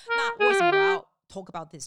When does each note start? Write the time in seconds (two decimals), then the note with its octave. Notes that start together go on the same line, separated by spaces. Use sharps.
0.09 A#4
0.40 G#4
0.51 G4
0.61 F4
0.72 G4